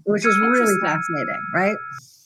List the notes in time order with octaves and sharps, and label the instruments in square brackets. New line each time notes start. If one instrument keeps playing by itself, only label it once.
[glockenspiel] E6 F6 G#6 C#7 D#7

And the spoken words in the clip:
which is really fascinating, right?